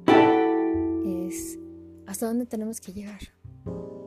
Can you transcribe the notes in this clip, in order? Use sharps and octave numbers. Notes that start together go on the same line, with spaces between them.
E4 F#4 G4 A4 D5